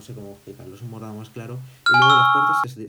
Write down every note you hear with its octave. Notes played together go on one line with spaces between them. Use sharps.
F6
G#5
C#6
E6